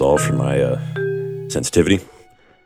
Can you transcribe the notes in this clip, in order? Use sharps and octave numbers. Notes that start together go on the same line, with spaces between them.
B2 D#3
G4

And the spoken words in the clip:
all for my uh, sensitivity.